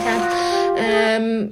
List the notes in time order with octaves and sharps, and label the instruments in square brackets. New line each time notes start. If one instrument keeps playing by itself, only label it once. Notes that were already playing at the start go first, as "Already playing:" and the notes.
Already playing: [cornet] F4
[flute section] F#4
G4
G#4